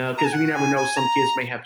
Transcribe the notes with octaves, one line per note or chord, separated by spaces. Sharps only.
A#5
G#5
F#5
G#5
G#5
A#5